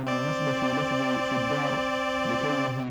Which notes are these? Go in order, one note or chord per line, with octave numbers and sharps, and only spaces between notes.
C4 D5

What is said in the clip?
النصب في لفظ في الدار لكونه